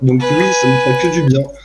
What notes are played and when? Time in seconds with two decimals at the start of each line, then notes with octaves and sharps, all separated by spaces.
0.20 B4 G#5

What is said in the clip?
Donc oui, ça ne fera que du bien,